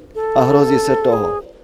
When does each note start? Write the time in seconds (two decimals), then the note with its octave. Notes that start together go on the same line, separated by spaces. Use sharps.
0.15 A4
1.13 G#4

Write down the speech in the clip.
a hrozí se toho.